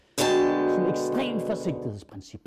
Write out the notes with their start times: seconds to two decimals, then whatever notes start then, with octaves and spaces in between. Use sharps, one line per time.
0.18 D2 B2 D3 G#3 G5 A5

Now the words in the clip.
Sådan et ekstremt forsigtighedsprincip.